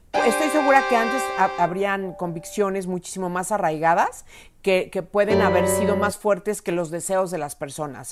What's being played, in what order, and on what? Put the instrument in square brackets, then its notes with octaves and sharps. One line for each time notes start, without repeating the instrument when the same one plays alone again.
[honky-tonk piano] D4 G5 G#5 [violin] G4 C5
[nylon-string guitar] F#2 G4 D5 [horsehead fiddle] F#3 B5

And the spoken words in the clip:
Estoy segura que antes ha- habrían convicciones muchísimo más arraigadas que, que pueden haber sido más fuertes que los deseos de las personas.